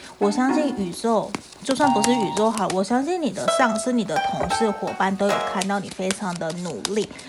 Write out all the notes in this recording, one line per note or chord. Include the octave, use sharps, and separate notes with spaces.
D4 F#5 A5
B3 C4 D#4 E4 F#4
C#3 G5 A#5
E5
G5
A4 G5
F#4
F#3 G#3 A#3 E5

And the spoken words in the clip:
我相信宇宙，就算不是宇宙好，我相信你的上司、你的同事、伙伴都有看到你非常的努力。